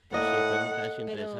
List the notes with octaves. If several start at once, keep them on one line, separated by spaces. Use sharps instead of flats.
A2 A#3 A4 D#5 F#5